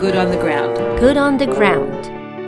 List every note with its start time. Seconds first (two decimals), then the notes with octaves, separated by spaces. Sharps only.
0.05 A#2
1.47 C3
1.56 C#3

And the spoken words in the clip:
Good on the Ground. Good on the Ground.